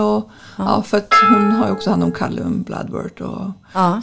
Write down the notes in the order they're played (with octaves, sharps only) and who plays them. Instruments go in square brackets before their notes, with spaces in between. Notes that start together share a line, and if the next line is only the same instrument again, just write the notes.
[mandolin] A4 F5 G#5 E6